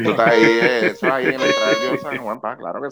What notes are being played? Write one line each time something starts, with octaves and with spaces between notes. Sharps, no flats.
A#4
C#5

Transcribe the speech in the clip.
está ahí, eh, eso ahí en la entrada del Bio San Juan, pa, claro que